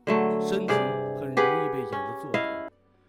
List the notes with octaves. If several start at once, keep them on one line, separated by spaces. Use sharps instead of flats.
D3 F#3 A3
G2 C3 G#4 D5
G4 G#4 B4 F#5
C#4
E4 D#5 F5